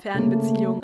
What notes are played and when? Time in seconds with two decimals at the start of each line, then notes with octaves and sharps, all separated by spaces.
0.14 C#3 A3 A#3